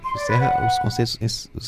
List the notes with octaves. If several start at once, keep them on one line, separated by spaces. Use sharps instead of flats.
C6
D5
B4
F#5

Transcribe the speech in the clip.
Encerra os concertos,